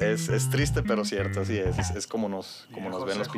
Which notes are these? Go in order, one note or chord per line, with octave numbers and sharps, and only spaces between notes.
E3
C3
A#1
G#3
G2
D#1
F2